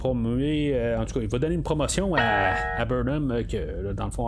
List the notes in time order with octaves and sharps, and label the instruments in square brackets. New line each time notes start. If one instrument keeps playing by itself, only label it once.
[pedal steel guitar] A#4 E5 F#5 G#5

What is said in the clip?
en tout cas, il va donner une promotion à, à Burnham que dans le fond,